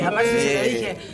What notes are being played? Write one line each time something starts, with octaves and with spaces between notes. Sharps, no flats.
F3
G#3
A#3